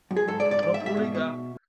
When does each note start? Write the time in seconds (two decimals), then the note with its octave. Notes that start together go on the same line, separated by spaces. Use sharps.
0.11 F#2
0.17 G#4
0.28 G#2 A4
0.40 D5
0.45 G#2
0.51 D5
0.63 G#2 D5
0.74 E5
0.80 G#2
0.86 E5
0.97 B2
1.14 B2